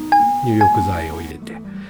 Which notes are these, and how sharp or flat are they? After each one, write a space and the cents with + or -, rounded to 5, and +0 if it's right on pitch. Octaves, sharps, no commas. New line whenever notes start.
G#5 -30
G#5 +15